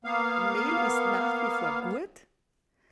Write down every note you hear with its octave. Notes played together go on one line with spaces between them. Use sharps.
A#3 B3 F5